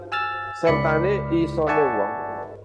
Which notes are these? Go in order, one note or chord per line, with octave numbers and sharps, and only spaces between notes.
G#5 E6 F6 A6
C#2 D5 B5 C#7
D5 E5 F#5 G#5 A5 C#6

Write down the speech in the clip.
Sertane isone wong